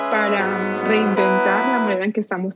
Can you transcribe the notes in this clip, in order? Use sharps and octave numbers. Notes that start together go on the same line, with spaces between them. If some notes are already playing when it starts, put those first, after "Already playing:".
Already playing: G#3 C#4 G#4 B4 E5
G#2 F#3 B3
F#3 B3 E4 B4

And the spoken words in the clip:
para reinventar la manera en que estamos